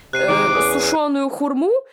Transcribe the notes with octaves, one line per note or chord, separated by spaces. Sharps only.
C3 F#6 C7 D#7
D#3 G#3 A#5 D6
E2 C#4 D#6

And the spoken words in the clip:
э, сушеную хурму,